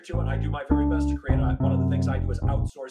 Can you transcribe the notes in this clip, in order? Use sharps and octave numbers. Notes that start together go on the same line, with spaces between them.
A1
C#2 D4
F1 D2 C3
F#2 C3
F1
F1 A#1